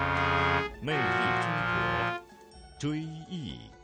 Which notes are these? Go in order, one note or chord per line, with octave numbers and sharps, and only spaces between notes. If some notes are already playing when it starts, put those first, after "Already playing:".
Already playing: F2 C#3 F3
G#4
A#2 F3 F#4
F4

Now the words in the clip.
魅力中国，追忆